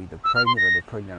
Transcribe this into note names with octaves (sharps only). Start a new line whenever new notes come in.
E6
F6
C6
A#6